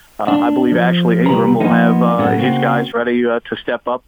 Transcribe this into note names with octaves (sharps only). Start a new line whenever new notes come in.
D4
F3
C3 D#3 E3 G3 B4 A#5
F3 A#3 B3 D#4
F#2 A2 B3 C#4 A4 F#5
C#3 A#3 C4 F#4